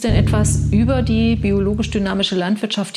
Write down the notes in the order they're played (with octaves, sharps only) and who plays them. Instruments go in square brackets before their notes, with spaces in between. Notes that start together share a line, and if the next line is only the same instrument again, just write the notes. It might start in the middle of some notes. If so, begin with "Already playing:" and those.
[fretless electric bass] G#1 D2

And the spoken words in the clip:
denn etwas über die biologisch-dynamische Landwirtschaft